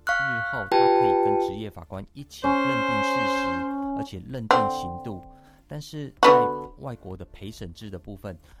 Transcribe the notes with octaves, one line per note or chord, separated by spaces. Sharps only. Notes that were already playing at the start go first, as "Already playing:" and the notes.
F5 C#6 F6 F#6
F4 G4 B4 G5 A5
C#4 C5
D3 C4
D3 B3 F#4